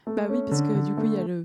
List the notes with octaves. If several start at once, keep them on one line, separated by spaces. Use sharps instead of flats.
A3
C#4
D3
D3
A3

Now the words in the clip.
Bah oui, parce que du coup, il y a le